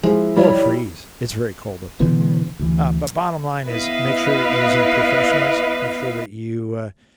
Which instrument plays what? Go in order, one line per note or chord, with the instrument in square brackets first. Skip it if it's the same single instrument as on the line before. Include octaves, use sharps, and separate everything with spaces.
[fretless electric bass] F3 [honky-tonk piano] G#3 [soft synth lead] E4
[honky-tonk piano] G3 [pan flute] C#5
[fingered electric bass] B2 D3 E3 B3
D2 E3
[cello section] B3 E4 B4 D#5 F5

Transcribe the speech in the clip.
or freeze. It's very cold up there. Mm. Uh, but bottom line is make sure that you're using professionals. Make sure that you uh,